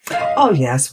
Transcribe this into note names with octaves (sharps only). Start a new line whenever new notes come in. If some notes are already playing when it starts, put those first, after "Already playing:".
F5
D#5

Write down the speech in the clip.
Oh, yes.